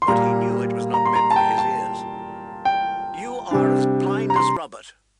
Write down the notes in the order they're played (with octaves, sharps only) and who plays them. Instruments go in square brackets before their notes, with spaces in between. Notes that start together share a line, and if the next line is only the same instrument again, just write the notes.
[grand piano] C6
A#2 G3 A#3 A#5
A#5
C6
A#5
A5
G5
A5
G5
C3 G3 D4
A#5
C6